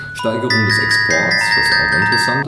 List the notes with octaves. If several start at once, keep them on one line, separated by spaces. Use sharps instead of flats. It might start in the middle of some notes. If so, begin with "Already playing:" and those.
Already playing: F#6
B5
D#6 A6 B6
G#6 A#6
B5
G#6 A#6
G6 A#6 C7
A6 B6
A#5
G#6 A#6
G#6
D#6 G6 A6
G6 A6
A#5
G#6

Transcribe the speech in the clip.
Steigerung des Exports, was auch interessant